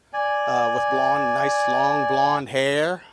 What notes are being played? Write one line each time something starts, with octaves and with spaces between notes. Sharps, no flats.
D5 G#5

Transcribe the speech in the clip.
Uh, with blonde, nice long blonde hair.